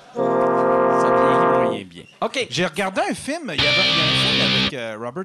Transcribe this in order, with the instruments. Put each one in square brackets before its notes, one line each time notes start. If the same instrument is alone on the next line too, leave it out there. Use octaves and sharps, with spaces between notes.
[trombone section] C3 F3 A#3
[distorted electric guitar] C2 D5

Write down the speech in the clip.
ça vieillit moyen bien. OK. J'ai regardé un film, il y, avait, il y a un film avec euh, Robert